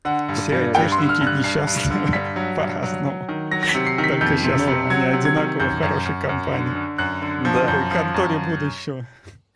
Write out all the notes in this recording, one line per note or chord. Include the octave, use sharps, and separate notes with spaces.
D3 F#5
G2
G2
G2 G5
C6
D3
F6
G2
F#6
G2 C7
G2
D3
G2 B6
F#3
G2
F#3
F#3
D#3
F#3 A#6
A#6
B6
C3
C7
D#3
B6
F2 G6
C3
C3
F#3 G#6
C3
G#6
D#3
F#2 G6
F#2
F#2
F#2
D3
D3
F#2 F#6
D3
F3
F#2 G6
F3
F#2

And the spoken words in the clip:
Все вот, айтишники э... несчастливы по-разному. Только счастливы, Но... они одинаково в хорошей компании. Да. В этой конторе будущего.